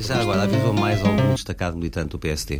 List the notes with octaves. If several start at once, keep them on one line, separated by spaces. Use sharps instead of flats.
F4
G3
C3
F4
E5
G#3
C3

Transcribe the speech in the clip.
Já agora, avisou mais algum destacado militante do PST?